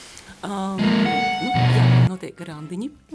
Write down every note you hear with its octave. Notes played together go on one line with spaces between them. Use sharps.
G#3 A#3
F#5
B2 F3